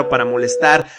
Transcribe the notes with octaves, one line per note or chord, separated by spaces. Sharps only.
B4